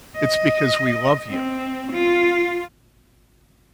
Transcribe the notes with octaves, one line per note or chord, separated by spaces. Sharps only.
D#5
C4
F4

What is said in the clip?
it's because we love you.